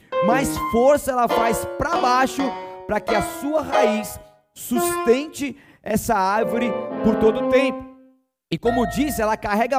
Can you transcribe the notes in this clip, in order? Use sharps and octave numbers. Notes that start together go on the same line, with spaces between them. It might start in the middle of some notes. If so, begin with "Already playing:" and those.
C5
D#3
C6
D4 F4 B4 C#5
A#3 F#4
F#3
E4 E5 F5
G#4 B4 D#5 F#5
F4
G2 B2 A3 C5 D5
A2 E3 G#3 A3 C4
C4
A1 E5 F5 A#6